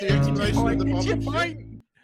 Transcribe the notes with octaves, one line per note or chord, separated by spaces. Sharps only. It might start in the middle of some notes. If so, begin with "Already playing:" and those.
F1 C#3
A1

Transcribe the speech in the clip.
the explanation of the bubble point.